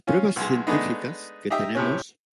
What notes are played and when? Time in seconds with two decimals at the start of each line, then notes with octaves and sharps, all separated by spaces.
0.07 C#4 F4
0.36 B1 G#3
0.67 G#3 A3 B3 D4 D#4
1.50 D#4 G4 D#5 E5
1.75 A2 C3 C#4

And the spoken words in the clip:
pruebas científicas que tenemos,